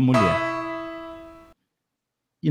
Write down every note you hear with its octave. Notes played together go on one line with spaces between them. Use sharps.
E4 C#6 D#6 B6 E7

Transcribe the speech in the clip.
mulher. E